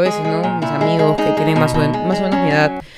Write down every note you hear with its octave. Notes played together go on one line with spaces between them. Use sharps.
G#3 G#4
G#3
A#2
A#2 E4
G#3
G#3
G#3 D#4
G#3
B2
B2
G#3
G#3
F#3 C#4
F#3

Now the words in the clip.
veces, ¿no? Mis amigos que tienen más o, más o menos mi edad,